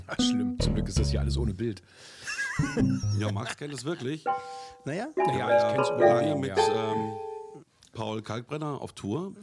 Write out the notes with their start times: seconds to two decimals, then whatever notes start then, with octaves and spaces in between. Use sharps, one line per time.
0.19 B3
0.59 D#1
0.96 C#2
2.59 D3 C#4
2.80 A2 C#3 G3 C4
3.03 G#2
4.26 B4 G5 C6
5.17 F#4 E5 G#5 B5
5.48 B4 D5 G#5
5.78 G#4 B4 C#5 A5 B5 C6
6.00 F4 A4 D5 E5 F5 G5
6.57 G#4 A4 G5 A5